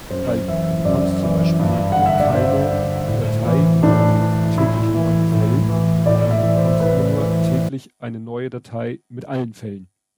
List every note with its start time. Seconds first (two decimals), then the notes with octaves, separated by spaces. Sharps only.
0.10 F#2 C5
0.48 E3 E5
0.85 F#2 D5
1.23 E3
1.59 G2
1.92 F#5
1.97 D3
2.06 E5
2.20 D5
2.34 G2 C5
2.71 D3
3.08 A2
3.46 E3
3.83 A2 D4
4.20 E3
4.57 A2 E4
4.94 E3
5.32 A2
5.69 E3
6.06 A2 D5
6.31 E5
6.43 E3
6.56 C5
6.80 A2 B4
7.17 E3